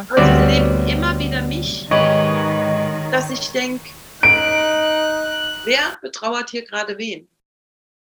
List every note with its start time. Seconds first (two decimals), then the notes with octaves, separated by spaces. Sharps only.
0.17 D2 F#3 G3 B3 C4 D5
1.91 G#2 D#3 G4 B4 C#5 D#5
4.23 D#4 F#6 D7